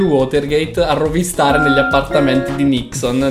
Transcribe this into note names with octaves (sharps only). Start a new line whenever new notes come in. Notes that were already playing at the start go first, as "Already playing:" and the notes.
A6
C4 F#5 F6
F3 C#5 F5 A#6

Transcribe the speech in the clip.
Watergate a rovistare negli appartamenti di Nixon